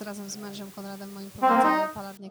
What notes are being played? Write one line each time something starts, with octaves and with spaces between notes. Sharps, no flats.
C4
A#3
C4
D#4